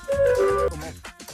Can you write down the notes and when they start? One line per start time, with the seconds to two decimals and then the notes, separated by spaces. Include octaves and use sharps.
0.08 C#5
0.24 B4
0.38 G4